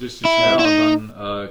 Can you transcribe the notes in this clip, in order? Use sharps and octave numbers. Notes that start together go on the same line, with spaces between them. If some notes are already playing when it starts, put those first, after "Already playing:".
E4
E4
D#4